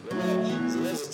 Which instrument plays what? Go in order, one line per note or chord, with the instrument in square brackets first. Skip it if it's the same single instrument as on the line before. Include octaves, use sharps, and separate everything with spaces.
[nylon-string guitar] F#3 [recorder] A3
[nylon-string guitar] E3 [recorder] B3